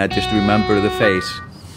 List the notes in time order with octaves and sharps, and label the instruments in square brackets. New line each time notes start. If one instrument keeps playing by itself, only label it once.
[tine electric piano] B1 [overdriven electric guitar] F#4
[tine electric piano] D6 F#6 A#6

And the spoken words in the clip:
I just remember the face